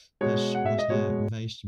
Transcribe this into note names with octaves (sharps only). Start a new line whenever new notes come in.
B2 G#3 C#5
F#5
E5
D#5
B2 G#3 C#5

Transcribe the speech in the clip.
też właśnie wejść